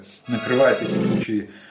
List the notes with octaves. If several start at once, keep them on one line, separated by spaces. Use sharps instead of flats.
E5 C#6 D#6 F6 G#6
C3 E3 F#3 G#3 C4 A4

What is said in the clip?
накрывают эти кучи